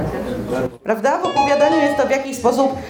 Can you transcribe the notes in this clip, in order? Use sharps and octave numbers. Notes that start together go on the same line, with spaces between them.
C#5
G#5
D5
D5
D#5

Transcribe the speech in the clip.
Prawda? W opowiadaniu jest to w jakiś sposób,